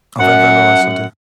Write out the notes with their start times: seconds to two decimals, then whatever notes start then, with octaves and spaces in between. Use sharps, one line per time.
0.19 F#2 F#5